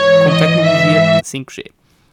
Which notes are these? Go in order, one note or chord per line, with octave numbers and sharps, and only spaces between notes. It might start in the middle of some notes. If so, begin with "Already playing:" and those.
Already playing: G#2 E3 C#5
D#5
E5